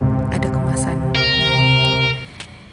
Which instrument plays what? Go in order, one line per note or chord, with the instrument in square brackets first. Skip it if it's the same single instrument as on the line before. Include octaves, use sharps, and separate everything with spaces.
[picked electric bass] D#1 C#2 G#2 [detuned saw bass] C3
[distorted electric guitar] A#4